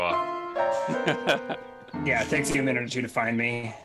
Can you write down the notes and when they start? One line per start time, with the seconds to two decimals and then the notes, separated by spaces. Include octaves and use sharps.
0.10 F4 E5 C6
0.56 C#5 D5 E5 G5 A#5
0.92 B3 A#4 C5 G5
1.93 E2 D3
2.30 C#3 A3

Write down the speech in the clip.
are. Yeah, it takes you a minute or two to find me.